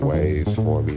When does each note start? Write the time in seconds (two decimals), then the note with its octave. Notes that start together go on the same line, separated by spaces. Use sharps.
0.02 C#3
0.14 E2
0.25 F#2
0.35 E2
0.47 G#2
0.58 A2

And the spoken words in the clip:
ways for me